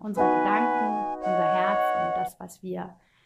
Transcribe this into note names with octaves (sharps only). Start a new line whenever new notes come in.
B3 D#4 F#4 B4 G#5
C#5 D#5 F#5